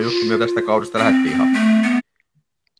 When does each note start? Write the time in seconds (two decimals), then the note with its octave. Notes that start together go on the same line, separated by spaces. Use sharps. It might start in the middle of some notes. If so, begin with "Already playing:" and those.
Already playing: F4
0.98 C4
1.26 C4
1.54 A3
1.83 B3